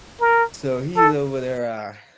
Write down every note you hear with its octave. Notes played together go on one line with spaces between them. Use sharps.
A#4
A4